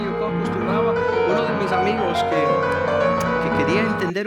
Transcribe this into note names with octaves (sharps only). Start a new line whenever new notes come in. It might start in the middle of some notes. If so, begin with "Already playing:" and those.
Already playing: A#1 G#4
A#3
F3
G#2
A#1
A#4
A#3
F#1 B4
A4
F#3 A#4
D#3 D#5
F#2
F#1
F#5
F#3
F#1 G5
F#1 F5
D#3 C#5
C#5
F#2 C5
F#1 B4
C5
F#1 D5
A#1 C#5
A#1
B4
E3
G#2 B4
A#1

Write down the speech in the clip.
yo acostumbraba. Uno de mis amigos que que quería entender